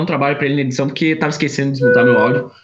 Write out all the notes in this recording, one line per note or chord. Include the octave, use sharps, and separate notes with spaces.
B4